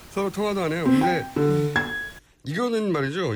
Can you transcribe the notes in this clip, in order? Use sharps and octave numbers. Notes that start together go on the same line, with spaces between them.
C4
G5
D3
G#6